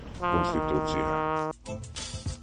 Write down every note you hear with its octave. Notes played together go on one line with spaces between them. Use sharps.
F3
D#3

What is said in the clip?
konstitucija.